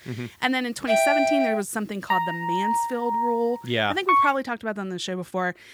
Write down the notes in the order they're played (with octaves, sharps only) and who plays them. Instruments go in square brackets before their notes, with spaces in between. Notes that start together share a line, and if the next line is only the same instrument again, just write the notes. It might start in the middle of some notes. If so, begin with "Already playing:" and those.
[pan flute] E5 [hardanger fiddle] G5
[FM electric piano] A#5
C#6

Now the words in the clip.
Mm-hmm. And then in 2017, there was something called the Mansfield Rule. Yeah. I think we've probably talked about that on the show before.